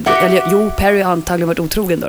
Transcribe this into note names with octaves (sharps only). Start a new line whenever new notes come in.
F#4 G4 E5 F#5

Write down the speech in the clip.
blir, eller jo Perry har antagligen varit otrogen då.